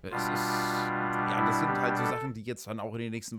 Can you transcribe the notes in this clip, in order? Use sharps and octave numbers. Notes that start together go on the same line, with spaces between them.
B2 G3 D4 F4
E4
G4
A4